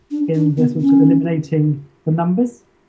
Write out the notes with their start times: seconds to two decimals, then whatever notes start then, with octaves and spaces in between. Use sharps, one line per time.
0.11 D4
0.34 D4
0.57 B3
0.80 C#4